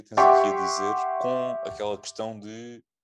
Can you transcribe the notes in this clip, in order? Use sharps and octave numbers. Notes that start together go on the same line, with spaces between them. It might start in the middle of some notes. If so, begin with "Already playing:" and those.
G4 E5 F#5 G5 C6 C#6